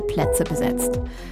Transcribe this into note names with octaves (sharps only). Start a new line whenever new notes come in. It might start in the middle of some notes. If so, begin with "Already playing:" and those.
Already playing: G#4
B4
B3
B4